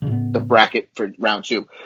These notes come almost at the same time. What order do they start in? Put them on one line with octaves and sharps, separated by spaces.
C#3 A2 B3